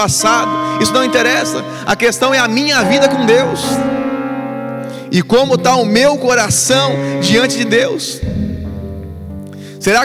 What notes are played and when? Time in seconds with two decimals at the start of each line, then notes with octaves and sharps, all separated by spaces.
0.19 D#4 E5 C6
2.21 D4 A5
2.79 E2 C#4 C#5 G5
3.62 A#3 C4 C#4
5.42 E3 F3 C4
6.67 C#3
8.22 E2 G#3